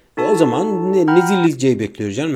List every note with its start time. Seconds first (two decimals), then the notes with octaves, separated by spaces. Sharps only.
0.17 D#4 F#4 A4 A5
1.08 F#5 G5 A#5 B5 F6 G6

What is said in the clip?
E o zaman ne, ne bekliyoruz canım.